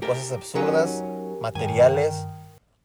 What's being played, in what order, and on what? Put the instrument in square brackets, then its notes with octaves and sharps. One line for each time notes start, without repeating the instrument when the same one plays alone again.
[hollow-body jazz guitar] G4 A#4
[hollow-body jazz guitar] F#3 C#4 D#4 [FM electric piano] G4 A#4
[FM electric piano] G2 [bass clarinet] D#3 [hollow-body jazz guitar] G#5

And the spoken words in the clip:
cosas absurdas materiales